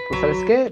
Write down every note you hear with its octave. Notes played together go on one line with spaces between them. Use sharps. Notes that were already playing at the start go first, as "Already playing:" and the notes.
Already playing: B4
F#3